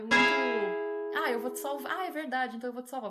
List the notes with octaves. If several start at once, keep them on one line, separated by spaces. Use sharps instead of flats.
E4 G#4 E5 F5 G#5 A#5